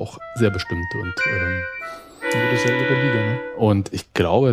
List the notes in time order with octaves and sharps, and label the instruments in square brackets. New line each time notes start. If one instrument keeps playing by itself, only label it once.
[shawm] E5
F5
A#5
A#4
[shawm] C5 [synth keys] F#6 A#6 D7
[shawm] E5
[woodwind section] C#4 D4 E4 A#4 B4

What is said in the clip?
auch sehr bestimmt. Und, ähm, gut, das ist ja ihre Liga, ne? und ich glaube,